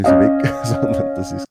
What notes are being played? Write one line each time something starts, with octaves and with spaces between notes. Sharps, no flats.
C#4 D#5 F5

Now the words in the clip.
ist er weg, sondern das ist